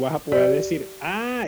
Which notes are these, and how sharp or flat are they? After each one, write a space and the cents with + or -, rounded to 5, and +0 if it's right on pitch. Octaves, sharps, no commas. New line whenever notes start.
G4 -35 D5 -5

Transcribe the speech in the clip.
vas a poder decir, ah,